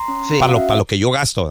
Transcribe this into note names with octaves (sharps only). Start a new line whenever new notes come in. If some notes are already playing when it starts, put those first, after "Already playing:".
Already playing: A#5 C6
C#4
C#4
F#4 F#5
F5
C#4 E5 F#5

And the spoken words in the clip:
Sí. Para lo, para lo que yo gasto.